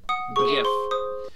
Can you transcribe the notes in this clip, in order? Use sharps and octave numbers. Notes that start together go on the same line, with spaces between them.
F#5 D#6
G#4 C#6
C5 C6
C5 D#6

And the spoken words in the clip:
Bref.